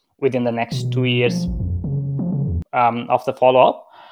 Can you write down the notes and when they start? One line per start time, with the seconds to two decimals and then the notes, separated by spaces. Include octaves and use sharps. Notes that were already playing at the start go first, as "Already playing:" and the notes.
0.72 B2
1.26 F3
1.48 A1
1.60 F2
1.84 C#3
2.19 F3
2.32 C#3
2.48 E2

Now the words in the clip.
within the next two years um, of the follow up.